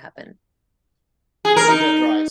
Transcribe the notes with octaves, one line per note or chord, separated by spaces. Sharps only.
G#4
A#4
D#4